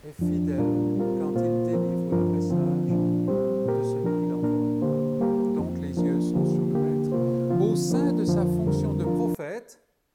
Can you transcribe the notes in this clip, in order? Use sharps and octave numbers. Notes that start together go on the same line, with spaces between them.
F2 F3 D4
A#2 G3 D4 F4 A#4
G3 C4 F4 A#4
A#2 A#3 F4 C5
F3 C4 A#4
G2 F3 D4 F4 A#4
D3 F3 C4
A#2 F3 D4
G3 C4 G4 C5
A#2 A#3 G4 A#4
F3 D4 A#4
A#2 A#3 D4 A#4
D3 A#3 G4 C5
G3 A#3 G4 A#4
F2 F3 C4
F3 A#3 D4 A#4
D3 F3 A#3 G4
D3 A#3 G4
C3 A#3 F4 C5
D3 F3 C4 F4
F3 A#3 D4 A#4
F2 D3 F3
F2 D3 G3 C4 A#4
F3 D4 F4 A#4